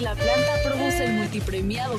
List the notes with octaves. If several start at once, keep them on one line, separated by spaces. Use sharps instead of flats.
D5
F4